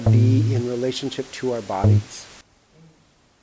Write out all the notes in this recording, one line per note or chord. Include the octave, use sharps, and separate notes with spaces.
A2
G#2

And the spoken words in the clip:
be in relationship to our bodies